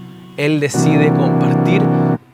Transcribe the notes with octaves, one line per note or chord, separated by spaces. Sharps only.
C3 E3 F#3 A#3 D4 F#4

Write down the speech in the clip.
Él decide compartir